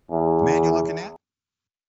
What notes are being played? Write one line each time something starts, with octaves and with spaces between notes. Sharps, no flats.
E2